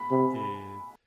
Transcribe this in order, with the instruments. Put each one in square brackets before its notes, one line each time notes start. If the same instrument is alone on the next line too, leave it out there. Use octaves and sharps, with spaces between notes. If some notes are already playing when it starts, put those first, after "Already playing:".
Already playing: [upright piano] B5
[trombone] C3